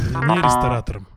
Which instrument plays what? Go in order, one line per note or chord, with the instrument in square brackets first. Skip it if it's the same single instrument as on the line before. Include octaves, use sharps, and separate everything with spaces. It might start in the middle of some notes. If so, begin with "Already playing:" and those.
[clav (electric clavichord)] E3
A#3
A2
F#3
B2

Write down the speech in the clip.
не рестораторам.